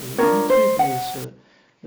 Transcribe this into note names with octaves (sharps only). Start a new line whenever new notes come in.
D4 F4 A#4 C#5
C5
F#5